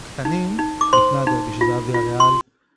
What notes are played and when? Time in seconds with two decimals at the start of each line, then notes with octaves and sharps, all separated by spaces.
0.25 D#4
0.59 D#4
0.81 D6
0.93 C5 C6
1.27 D#4
1.61 F4
1.94 F4
2.20 C6